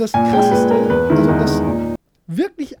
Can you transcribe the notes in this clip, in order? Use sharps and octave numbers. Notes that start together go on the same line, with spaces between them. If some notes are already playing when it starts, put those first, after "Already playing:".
A#2 G#5
G#3 G5
A#2 B4
G#3 A#4
E2 B4
D#3 G#3 E4
E2 D#4
D#3 G#3
A#2